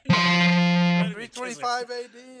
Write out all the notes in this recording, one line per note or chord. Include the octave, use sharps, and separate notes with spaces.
F3 C6